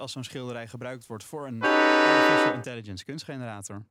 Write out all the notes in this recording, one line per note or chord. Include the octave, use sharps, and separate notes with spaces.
C#4 D#4 F#4 G4 A4 B4